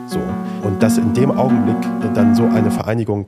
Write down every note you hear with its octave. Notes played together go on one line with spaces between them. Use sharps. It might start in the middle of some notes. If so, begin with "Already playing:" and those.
Already playing: B2
F#3
A2
A2
F#3
A2 A#3
E3
G3
G3
A#2 B3
F#3
A#2
A#2
F#3 A#3
F2
F#3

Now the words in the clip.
So. Und dass in dem Augenblick äh, dann so eine Vereinigung